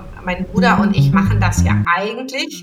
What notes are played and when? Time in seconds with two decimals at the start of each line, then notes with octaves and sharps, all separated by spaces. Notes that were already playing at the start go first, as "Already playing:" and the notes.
0.57 F#3
0.78 G#3
0.98 C#3
1.13 G3
1.26 G#1
1.58 F2
1.69 G#2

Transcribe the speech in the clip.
mein Bruder und ich machen das ja eigentlich.